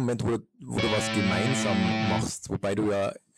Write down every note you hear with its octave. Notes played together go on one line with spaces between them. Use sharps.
A2 C#5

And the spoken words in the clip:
Moment, wo du, wo du was gemeinsam machst, wobei du ja